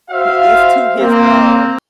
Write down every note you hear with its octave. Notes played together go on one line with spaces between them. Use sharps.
F#4 C5 E5 F5
A#3 C4